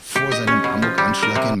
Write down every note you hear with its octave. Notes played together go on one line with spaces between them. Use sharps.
G4
D#5
C#4
B2
F3
G3
A#4
C3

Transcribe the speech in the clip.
vor seinem Amok-Anschlag in